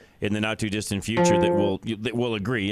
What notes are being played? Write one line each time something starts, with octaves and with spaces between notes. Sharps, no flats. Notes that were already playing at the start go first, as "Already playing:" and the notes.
F3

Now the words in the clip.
in the not too distant future that will that will agree.